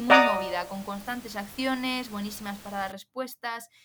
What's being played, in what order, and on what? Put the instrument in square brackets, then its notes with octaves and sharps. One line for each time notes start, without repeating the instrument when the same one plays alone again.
[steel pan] D5 D#5 F#5 A#5 D6 D#6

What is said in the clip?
muy movida, con constantes acciones, buenísimas paradas respuestas